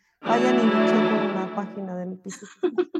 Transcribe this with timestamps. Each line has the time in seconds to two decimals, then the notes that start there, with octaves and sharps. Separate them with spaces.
0.24 E3 F#3 A3 D4 E4